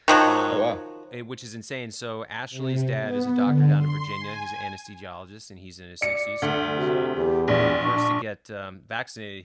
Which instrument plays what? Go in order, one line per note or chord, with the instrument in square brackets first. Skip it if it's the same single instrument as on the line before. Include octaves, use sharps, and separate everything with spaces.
[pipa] D#3 F3 F#3
[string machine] C3
B3
D3
C6
G#5
[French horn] D5 [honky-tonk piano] C#7
[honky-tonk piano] D2
[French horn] C3 [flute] F#4
[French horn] E2 [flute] G4
[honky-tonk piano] A#1 [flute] D5
[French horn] D4 [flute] C#6